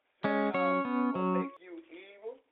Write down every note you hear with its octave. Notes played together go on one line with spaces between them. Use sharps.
G#3 C#4
F#3 C#4 C#5
B3
F#3